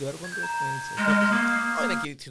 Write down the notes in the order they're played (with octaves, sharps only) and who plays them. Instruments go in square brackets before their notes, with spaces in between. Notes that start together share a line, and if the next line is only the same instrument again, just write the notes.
[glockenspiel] G#6
G6
A#5
A#5
[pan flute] G#3 [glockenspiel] F6
[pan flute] G#3
G#3
[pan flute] A#3 [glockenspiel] D#6